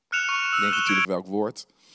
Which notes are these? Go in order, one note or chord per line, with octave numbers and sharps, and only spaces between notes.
F6 F#6 C#7 E7 F7
C#6
E6
F#6 E7 G7
G#6 D7 E7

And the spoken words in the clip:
Denk je natuurlijk welk woord?